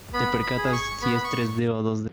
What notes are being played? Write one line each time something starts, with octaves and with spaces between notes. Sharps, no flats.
B3 B5
B5
G#4
C#6
B3 B5
B5
C#6